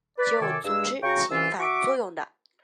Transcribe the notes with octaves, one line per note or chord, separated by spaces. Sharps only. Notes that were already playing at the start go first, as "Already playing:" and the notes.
B4 D5
F#2 C3 D#3 A4 G#5 D6
G2 G#3 G#4 E6
C#3 F#4 G5 A#5 C#6
C2 E3 C#4 F4 E6
F#4 E5 C#6 D6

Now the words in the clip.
肌肉组织起反作用的。